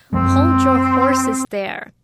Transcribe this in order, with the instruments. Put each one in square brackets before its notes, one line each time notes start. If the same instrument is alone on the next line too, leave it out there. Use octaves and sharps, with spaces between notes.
[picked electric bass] F#2 F3 G#3 [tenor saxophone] C4